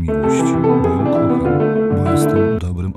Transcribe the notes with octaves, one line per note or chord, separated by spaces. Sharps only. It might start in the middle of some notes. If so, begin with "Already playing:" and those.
A3
C3 A4
E3
C3
A4
B3
C3 G#4
E3
D4
C3 E4
B3
D3 F4
A3
A3
D3
D3 E4
A3
E4
A3